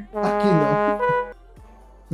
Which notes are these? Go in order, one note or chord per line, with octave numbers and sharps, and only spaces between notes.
G#3
B4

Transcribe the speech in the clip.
aquí no.